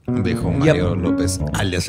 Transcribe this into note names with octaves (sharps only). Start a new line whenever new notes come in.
B2
A#2
A1
C#3
D3
G1
F#2
C#4
F#2
D2
G#1